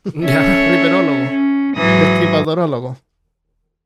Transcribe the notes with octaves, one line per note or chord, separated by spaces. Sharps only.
C#4 A4 C#5 E5
C#4
G#2 E3 F#3 D#6 A#6